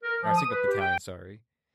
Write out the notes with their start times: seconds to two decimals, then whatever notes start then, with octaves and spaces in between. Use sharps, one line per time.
0.03 A#4
0.23 F3
0.36 D#6
0.50 B4
0.68 G4
0.80 G5